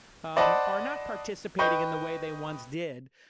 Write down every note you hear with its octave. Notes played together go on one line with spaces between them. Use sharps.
C5 D5 D#5 F#5 A5 B5
B4 D#5 G5 C#6 G6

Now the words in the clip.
um, are not participating in the way they once did